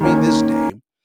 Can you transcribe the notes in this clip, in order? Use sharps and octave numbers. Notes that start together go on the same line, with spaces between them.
D#3 A#3 C#4